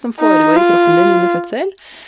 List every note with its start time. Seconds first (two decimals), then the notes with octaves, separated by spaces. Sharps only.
0.20 D#4
0.56 F4